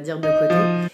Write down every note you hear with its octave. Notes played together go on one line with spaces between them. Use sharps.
D#4
F3